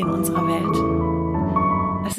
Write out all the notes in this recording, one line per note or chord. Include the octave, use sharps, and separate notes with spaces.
G1 G2 E3 D6
C#6
D6
E2 C#3 E3 A3 E4 C#6
B5
G1 F#2 D3 A5
C#6
B5
C#6